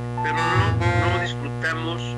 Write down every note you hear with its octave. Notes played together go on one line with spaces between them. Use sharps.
A5
E3
F2 A2
F3